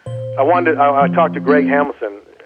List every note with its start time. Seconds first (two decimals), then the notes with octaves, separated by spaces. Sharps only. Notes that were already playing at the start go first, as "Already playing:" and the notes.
0.06 A#2 C5
0.54 C4
1.01 F3
1.48 C4